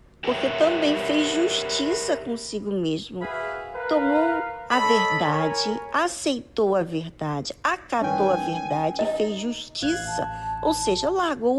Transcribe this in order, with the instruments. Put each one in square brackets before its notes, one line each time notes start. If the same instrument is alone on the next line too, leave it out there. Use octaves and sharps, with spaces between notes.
[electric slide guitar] G4 A#4 B4 C#5 E5
[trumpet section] F#4 G#4 B4 E5 F5 B5
A#4 B4 F5
A4 C#5 D#5 B5
A#4 C#5 G#5
[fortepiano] G2 D#3 B4 [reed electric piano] C#4 G5 [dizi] G#5
[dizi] D#4 [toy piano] D#5
[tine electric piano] A1 F#6 G#6 [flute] F5
[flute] A5